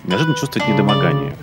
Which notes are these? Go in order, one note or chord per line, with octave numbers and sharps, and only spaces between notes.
B4
C#3 D4
D5